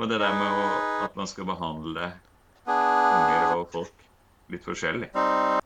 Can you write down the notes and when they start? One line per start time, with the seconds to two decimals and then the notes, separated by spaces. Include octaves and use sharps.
0.19 D#4 G#4 B4
2.66 B3 D4 G#4
5.14 G3 C4 D#4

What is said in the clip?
Og det der med å, at man skal behandle unger og folk litt forskjellig,